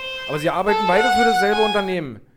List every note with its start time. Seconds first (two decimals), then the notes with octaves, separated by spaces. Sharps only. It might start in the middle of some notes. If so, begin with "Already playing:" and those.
Already playing: C5
0.68 A4
0.95 F#5
1.52 G#5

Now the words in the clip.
Aber sie arbeiten beide für dasselbe Unternehmen.